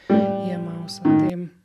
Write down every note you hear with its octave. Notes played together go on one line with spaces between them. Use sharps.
G3
D#3